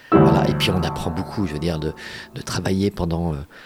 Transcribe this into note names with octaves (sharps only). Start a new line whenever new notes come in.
A1 D2 C3 G3 E4 E6